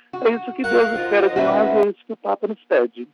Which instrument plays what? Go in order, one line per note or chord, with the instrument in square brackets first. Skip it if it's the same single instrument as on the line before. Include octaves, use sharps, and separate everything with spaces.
[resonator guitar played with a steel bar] F#4
[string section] A#4 F5 [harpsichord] F#5
[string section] D#4 C5 D#5 [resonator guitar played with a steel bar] F4
[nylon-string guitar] C#4 E5 [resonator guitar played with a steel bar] F#4 B4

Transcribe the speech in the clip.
É isso que Deus espera de nós, é isso que o Papa nos pede.